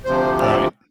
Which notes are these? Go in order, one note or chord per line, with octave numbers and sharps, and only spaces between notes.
D2 C3 F3 C5
D5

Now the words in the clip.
um, Right.